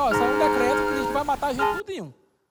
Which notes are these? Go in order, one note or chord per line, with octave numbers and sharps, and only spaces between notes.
G#2 A#5 F6
G#3 A5 F6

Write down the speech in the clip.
Ó, saiu um decreto que diz que vai matar a gente tudinho.